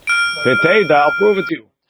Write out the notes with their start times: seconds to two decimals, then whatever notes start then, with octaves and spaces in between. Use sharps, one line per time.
0.07 F6 D7